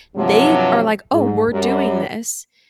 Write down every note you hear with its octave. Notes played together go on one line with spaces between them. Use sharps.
G2 C3 F3 F#3
G#2
F#2 G3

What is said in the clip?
They are like, "Oh, we're doing this."